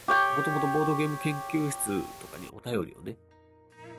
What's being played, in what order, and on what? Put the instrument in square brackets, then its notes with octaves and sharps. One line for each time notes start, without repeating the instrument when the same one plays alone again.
[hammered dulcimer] G4 C#5 G5